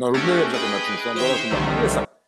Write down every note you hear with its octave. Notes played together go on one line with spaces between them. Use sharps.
A3 C#4 D4 F#4 G4
G#4 B4 D#5 G5
C5 C#5 E5 G5
C2 D3 D#3 F3 G3 A3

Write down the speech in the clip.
ruble yapacak onlar çünkü şu an dolar kullanmaları yasak.